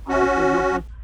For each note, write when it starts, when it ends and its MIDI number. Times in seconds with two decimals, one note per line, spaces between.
0.09 0.76 61
0.09 0.76 66